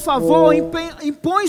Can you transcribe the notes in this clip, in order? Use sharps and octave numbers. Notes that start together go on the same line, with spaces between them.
E3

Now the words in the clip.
favor, impõe